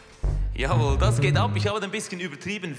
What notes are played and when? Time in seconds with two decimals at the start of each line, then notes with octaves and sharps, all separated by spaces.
0.23 G1
0.72 A#2
0.89 C2
1.04 A#2
1.18 D3
1.34 G#2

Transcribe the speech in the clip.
Jawohl, das geht ab. Ich habe ein bisschen übertrieben.